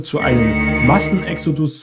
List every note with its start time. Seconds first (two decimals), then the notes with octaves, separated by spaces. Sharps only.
0.19 D2 D#3 C#7